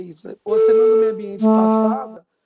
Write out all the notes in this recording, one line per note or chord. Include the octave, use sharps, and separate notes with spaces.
A4
A3